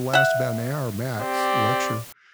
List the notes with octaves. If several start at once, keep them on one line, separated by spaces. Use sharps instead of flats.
E5 F#5
C4 G4 D5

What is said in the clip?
last about an hour max lecture.